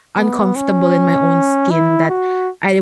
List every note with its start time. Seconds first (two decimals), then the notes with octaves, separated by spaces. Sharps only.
0.18 B3
0.56 C#4
1.71 E4
2.09 F#4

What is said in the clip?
uncomfortable in my own skin that I